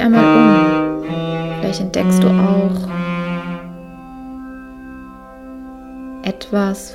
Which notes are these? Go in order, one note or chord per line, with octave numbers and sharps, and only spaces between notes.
D#3
E3
F#3
F3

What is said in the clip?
einmal um. Vielleicht entdeckst du auch etwas,